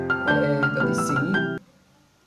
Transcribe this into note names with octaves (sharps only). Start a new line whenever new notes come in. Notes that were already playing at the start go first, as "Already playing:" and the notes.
Already playing: F2 C3 F3
F6
D3 A3 D4 G6
F6
A2 E3 G3 B3 F6
E6
E6
F6
C3 E3 G6